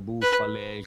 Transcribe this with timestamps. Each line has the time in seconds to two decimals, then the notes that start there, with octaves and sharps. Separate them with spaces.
0.22 B4